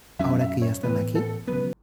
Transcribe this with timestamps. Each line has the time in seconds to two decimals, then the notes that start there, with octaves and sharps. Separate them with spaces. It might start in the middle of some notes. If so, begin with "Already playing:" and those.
0.19 F#2 F#3 C#4 E5
0.41 E5
0.62 C#5
0.83 A2 E3 B3 B4
1.15 A4
1.47 C#3 F#3 B3 B4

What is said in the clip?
ahora que ya están aquí,